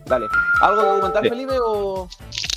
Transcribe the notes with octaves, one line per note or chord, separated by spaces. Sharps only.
E6
F6
E6
A4 D5 G5 E6
D#6